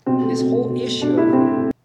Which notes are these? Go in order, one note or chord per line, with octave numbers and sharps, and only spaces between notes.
B2 C4
A3
B2
A3
B2
A3
B2 D4
A3 E4
B2 C4
A3